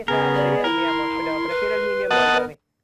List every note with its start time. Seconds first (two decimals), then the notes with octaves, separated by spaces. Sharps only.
0.08 C#3 B3 G#4 A#4
0.35 D5
0.64 E4 A#4
0.86 C6
1.49 B4
2.11 B3 A#4 D#5 F#5 A5